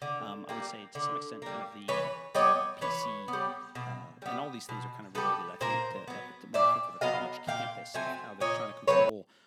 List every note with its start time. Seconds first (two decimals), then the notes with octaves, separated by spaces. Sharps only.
0.02 D3
0.49 G3 A#3
0.95 D3
1.42 G3 A#3
1.88 E3 B4 C#5
2.35 G3 B3 C#5 D#5
2.81 E3 B4 C#5
3.28 B3
3.33 G3
3.75 B2
4.22 G3 B3
4.69 B2
5.15 G3 B3 A4 B4
5.61 A#2 A#4 C5
6.07 F#3 B3
6.54 A#2 D5 E5
7.01 F#3 B3 D#5 F5
7.47 A#2 F5 G5
7.94 F#3 A3 C4 G#5
8.40 A#2 C#5 D#5
8.87 F#3 A3 C4 B4 C#5